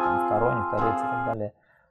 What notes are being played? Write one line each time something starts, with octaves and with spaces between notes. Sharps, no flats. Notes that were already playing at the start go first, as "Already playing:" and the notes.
Already playing: F3 C4 F4 G#4
F3 C4 F4 G#4